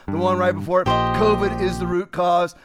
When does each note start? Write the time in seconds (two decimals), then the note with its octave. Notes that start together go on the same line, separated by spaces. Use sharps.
0.08 G2
0.86 A#1 A#2 G4 C5 D#5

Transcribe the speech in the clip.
The one right before it, COVID is the root cause.